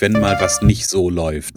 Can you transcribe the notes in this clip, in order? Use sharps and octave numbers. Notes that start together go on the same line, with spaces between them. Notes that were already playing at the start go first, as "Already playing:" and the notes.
C#2 D5
F5
D5